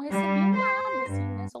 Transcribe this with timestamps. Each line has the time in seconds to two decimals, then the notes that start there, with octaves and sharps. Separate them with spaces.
0.10 G3
0.57 C5
1.09 G2